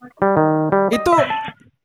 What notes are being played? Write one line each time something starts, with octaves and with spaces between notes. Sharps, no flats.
G3
D#3
G3
D#5
E5
A5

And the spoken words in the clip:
Itu,